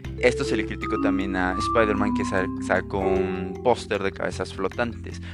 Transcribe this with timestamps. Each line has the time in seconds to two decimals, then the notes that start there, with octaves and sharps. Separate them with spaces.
0.18 A4
0.46 E4
0.81 D#6
0.96 C#4
1.18 E4
1.52 D6
1.83 C4
1.95 B3
2.22 C6
2.34 C4
2.65 A#3
3.01 F#4 G4 F#5 G5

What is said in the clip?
Esto se le criticó también a Spider-Man que sacó un póster de cabezas flotantes.